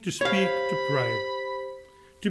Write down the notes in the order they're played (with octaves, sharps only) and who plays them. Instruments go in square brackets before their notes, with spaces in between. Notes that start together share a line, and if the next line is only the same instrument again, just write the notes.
[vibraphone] G4 C5 [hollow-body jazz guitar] C#5 F5 [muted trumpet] B5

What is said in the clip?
to speak, to pray to